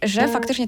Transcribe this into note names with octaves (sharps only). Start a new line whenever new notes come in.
A#3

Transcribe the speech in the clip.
że faktycznie